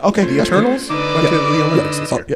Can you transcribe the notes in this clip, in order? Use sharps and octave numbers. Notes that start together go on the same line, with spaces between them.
A3 C#4 F4 C5
D3 D#4 B4 D5 D#5 D6 E6